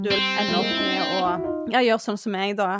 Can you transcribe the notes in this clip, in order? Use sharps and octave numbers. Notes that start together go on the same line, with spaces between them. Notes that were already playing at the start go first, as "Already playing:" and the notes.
Already playing: G3
C4
G3 A3
G#3 A#3
E4
C#4 D#4
E4 F#4
F#4
D#4 F4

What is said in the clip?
du ender opp med å ja, gjøre sånn som jeg, da.